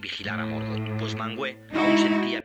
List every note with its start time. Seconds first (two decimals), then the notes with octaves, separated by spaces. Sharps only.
0.25 A2
1.74 G#3 D#4 E4 F#4